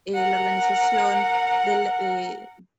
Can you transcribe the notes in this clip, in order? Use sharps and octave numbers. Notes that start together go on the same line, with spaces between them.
A#4 F#5